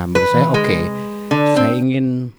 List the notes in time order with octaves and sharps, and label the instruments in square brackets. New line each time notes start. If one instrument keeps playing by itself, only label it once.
[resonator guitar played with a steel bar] B4
G#3
D3
C4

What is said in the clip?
menurut saya. Oke, saya ingin